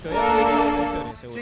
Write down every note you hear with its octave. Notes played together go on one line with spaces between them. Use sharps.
A#3 D4 A4 A#4